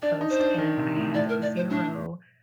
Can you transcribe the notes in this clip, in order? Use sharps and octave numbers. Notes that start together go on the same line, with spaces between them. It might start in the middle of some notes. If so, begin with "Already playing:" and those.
D4 D5
D#4
C5
D4
D#3
C3
A2
A2 D5
A#4
D5
C5
A2 D4